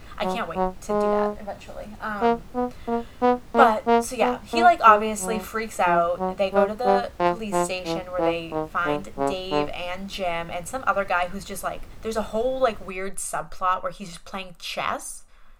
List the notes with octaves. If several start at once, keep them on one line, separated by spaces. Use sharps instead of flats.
F#3
F#3
G#3
A#3
B3
A#3
B3
A#3
A#3
B3
A#3
G#3
F#3
F3
F#3
G3
G3
F3
F3
E3
E3
D#3
D3
C#3
D3